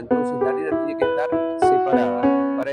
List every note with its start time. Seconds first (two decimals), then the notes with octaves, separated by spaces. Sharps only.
0.11 B3
0.41 G4
0.72 E4
1.02 B4
1.32 E4
1.62 F#4
1.93 B3
2.23 C#4